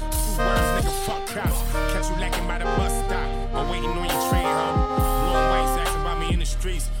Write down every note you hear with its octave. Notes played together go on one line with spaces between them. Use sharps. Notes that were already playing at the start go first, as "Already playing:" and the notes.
Already playing: D#4
A#3 C5 D#5
G4
A#3
D#4 A#4 D5
A#3
G4 G#4 C5
A#3 A#4
F4 G#4
A#4
C4
A#4
G#4 A#4 D5
C4
G4 C5 D#5